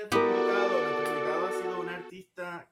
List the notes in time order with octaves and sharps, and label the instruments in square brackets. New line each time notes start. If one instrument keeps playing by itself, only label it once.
[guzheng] B3 G4 [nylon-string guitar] E4 A#4 [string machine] F#4 A4 [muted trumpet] D5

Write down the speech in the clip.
nuestro invitado. Nuestro invitado ha sido un artista